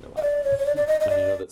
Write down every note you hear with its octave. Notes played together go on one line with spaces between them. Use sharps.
D#5
D5
C#5
C#5
D5
D5
D#5
D#5
D5